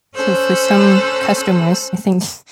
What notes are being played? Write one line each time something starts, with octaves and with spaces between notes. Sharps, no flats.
C#4 A4 C5 E6 F#6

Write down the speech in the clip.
So, for some customers, I think